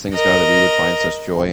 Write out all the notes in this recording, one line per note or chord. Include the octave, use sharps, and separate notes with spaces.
A#4 D#5